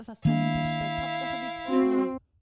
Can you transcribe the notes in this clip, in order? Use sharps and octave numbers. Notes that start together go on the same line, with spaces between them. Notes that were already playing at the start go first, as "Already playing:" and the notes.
D#3 A#3 D4 E4 F5
C4 F#4